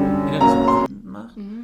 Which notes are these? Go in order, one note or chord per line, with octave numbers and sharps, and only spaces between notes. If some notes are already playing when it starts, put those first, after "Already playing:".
Already playing: F#2 D3 G3
F#1 F#2 F#3 A#3 A#5
C6